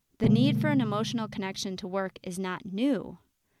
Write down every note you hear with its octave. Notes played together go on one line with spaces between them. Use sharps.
B2 D3 G#3 A#3